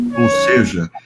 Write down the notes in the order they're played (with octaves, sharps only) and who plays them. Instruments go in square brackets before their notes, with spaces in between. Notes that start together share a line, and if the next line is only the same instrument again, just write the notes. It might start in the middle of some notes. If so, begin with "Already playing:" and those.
[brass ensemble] F#2 D#3 G#3 C#4 C#5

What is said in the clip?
ou seja,